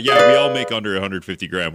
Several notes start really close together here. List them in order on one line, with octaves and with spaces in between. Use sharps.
G#4 F5 D5 B4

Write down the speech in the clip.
yeah, we all make under 150 grand.